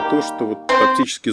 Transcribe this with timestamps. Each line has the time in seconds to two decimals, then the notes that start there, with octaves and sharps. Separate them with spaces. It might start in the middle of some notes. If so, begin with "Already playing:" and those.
Already playing: D#3 G3 A#3 G4
0.69 C4 C5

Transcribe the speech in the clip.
то, что вот оптический